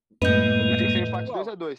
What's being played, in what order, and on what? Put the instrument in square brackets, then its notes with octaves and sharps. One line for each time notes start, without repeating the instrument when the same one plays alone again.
[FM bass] F#2 [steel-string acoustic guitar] A2 E4 [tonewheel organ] G#3 A#3 [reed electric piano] B4 D#5 G6